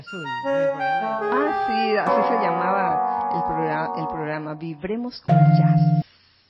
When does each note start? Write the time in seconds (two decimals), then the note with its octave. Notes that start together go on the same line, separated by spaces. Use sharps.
0.07 F6
0.25 A#5
0.44 C#4
0.80 G5
1.01 A3
1.21 G#4
1.45 G4
2.06 F#3 A#3 B3 C#4
5.28 D3 E3 F5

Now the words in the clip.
Azul, en el programa de radio. Ah, sí, así se llamaba el programa, el programa Vibremos con el jazz.